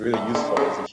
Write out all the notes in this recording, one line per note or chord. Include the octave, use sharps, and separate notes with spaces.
E3
D3
C#3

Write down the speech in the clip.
really useful is if